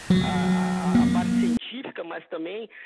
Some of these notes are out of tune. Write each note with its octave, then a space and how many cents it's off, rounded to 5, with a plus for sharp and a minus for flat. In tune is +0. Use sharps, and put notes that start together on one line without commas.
F#3 -15
A#3 +30